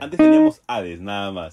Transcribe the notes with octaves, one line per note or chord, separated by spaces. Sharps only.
D#4